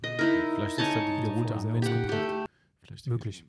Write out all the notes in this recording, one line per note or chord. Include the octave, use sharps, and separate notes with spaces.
D#5
D#4 E4 A#4
D#4 C#5 G#5 A5
G4 F#5
A3 G4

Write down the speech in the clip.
Ah, okay. Vielleicht ist da die Also wiederholte sehr Anwendung. Vielleicht Möglich.